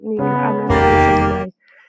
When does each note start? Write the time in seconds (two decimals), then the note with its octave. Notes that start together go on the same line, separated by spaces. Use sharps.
0.19 C#3 B3
0.70 F1 E2 D#3 A#3 B3 G4 F5 A6